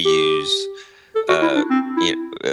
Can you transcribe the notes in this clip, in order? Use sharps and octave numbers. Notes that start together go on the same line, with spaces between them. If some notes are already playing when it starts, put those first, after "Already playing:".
G4
A4
F#4
E4
D4
C4
E4